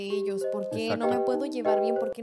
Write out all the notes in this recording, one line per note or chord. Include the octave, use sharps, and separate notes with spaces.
G4
C5 D#5
D#4
G4 B4 D#5 G5
D#4
G4 B4 D#5 G5
C5